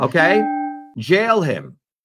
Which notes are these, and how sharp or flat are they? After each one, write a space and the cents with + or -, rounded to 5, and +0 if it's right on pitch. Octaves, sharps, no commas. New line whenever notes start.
D4 +0 G5 +5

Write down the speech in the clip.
Okay. Jail him.